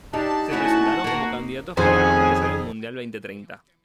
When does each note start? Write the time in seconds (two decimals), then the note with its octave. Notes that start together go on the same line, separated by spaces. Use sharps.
0.13 G3 D4 D#4 A5
0.52 A3 C#4 E4 F#4
1.04 A#3 A#4
1.77 F2 D#3 C4 C#4 F#4 G#4 C5 G#5